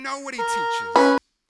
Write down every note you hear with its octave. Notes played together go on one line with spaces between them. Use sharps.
A#4
C#4 B4